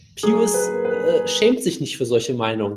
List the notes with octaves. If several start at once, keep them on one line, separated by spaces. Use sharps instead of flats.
F#3 G#4
B4
A#3
B4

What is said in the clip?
Pius äh, schämt sich nicht für solche Meinungen.